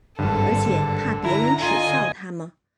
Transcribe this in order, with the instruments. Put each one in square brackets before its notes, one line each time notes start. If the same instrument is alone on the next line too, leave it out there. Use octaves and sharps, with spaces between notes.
[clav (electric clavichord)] G#1 G2 [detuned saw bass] D3 [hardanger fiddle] A4
[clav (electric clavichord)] E4 [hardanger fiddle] A#5
[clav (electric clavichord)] F4 [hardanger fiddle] D#5 G#5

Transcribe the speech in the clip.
而且怕别人耻笑他吗？